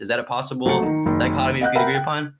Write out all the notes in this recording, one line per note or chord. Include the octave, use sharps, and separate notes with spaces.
A#1 F#3 A3 A#3 A5 C#7
D#3 D#4
F#1 D#3
D#5 F#5 F#6 G6
A#4 E5 F#5 G5 B5
G5